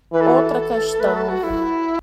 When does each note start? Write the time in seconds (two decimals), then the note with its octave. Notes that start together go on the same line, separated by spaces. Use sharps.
0.12 E3 B4
0.21 A4
0.27 F#4
0.35 A4
1.00 A3 B4
1.14 A4
1.29 F#4
1.43 F#3 E4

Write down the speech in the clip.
Outra questão,